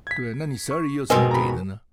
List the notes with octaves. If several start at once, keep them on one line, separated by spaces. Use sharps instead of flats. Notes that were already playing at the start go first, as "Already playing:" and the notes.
G#6 B6
C#6
F2 G#2 B2 A#4 B4 D#5 G#5 C6
A#5 B5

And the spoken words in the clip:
对？那你十二亿有什么给的呢？